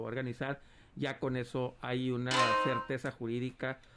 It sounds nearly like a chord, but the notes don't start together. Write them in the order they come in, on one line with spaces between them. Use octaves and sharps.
D4 B3 C4 D#4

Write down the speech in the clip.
va a organizar, ya con eso hay una certeza jurídica